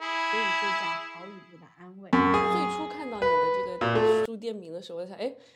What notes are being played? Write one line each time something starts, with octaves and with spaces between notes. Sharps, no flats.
E4 G#4
F#2
G#4
B4
A#2
A3